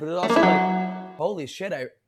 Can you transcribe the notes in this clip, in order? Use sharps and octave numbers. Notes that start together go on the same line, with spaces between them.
A3
A#3
E4
F#3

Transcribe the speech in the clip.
but it's also like, holy shit, I.